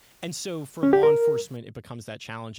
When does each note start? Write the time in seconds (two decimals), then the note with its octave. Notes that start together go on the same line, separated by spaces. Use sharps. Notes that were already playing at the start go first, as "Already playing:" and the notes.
0.83 C#4
0.93 G4
1.03 A#4